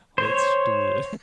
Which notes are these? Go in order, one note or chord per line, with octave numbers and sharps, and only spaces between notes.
C5 C#5